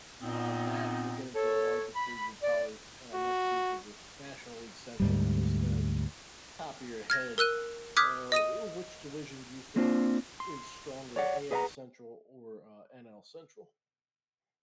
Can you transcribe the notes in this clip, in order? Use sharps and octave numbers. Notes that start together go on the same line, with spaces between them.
A#2 B3 C4 D#4
A4 C#5
B5
D5
F#4
D2 G#2 G3
F6 G#6 A#6
A#4 E6 F#6 D#7
D6 D#6 F6 F#6 G#6 B6
D#5 D#6 A#6 D#7
A#3 C4 D4 F4 C5
C6
C#5 D5 F#5
G#4 B4 D#5 E5 F#5 A#5